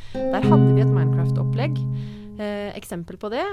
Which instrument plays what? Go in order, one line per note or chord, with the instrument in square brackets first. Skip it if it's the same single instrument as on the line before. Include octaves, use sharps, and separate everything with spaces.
[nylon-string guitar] C4
[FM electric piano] C3 [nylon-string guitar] G#3 F#5